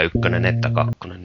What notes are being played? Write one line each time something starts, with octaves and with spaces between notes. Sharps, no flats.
A#2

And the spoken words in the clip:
ykkönen että kakkonen,